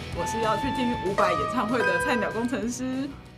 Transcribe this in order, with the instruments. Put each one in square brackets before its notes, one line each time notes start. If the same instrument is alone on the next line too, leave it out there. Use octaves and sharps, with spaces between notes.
[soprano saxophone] A5
[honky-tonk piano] D#5 D6 D#6
[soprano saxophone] B4 [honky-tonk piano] G6 D#7